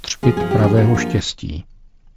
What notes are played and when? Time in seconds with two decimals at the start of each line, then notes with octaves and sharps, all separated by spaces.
0.23 F3 G#4
0.37 G#4
0.41 F3
0.51 G4
0.59 D4 G#4
0.77 A#3 F#4
0.95 F3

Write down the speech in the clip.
třpit pravého štěstí.